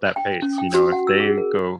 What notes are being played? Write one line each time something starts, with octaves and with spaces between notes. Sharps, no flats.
G5
C#4
G5
F#4
F#5
E6
G#4
A#4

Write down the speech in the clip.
that pace? You know, if they go